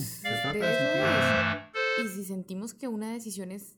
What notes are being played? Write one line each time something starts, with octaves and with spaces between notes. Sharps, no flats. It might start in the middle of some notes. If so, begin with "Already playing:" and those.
D5 F5
C5 E5
G2 E3 A3
A4 C5